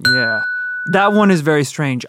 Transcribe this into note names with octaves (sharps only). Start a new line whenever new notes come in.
F#6